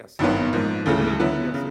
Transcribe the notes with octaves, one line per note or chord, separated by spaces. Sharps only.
G#1 G2 D#3 F#3 B3
G#2 F3 A#3
D2 C#3 E3 A3
D3 F#3 B3 E4
C#3